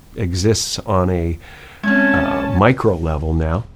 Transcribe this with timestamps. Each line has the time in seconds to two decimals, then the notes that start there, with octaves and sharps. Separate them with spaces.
1.83 G#3 C4 C#4 A5 G#6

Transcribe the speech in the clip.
exists on a uh, micro level now.